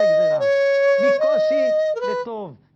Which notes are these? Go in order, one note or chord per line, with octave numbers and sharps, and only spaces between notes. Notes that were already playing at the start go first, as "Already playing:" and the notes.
Already playing: D#5
C#5
D#5
A#4
B4